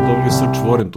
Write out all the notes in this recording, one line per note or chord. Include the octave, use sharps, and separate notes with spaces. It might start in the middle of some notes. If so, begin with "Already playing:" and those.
Already playing: C2 G4
C2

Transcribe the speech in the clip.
dobili search warrant